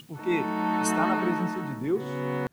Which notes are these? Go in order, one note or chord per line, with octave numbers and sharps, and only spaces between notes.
F#3 A3 D#4 F#4 A4
C#3 F#3 B3 F#4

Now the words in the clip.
porque estar na presença de Deus